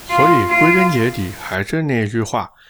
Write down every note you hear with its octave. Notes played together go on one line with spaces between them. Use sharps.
F4
F4